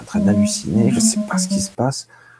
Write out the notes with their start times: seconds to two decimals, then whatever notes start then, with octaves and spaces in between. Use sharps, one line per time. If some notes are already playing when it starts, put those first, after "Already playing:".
0.14 G#3
0.22 G3
0.30 G#3
0.75 G#3
0.82 G3
0.91 A#3
0.99 A3
1.16 G#3
1.33 F#3
1.50 G3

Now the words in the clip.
en train d'halluciner, je ne sais pas ce qui se passe.